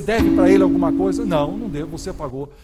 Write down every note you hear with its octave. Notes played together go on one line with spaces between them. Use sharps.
C#4 E4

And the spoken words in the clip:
deve para ele alguma coisa? Não, não devo, você pagou.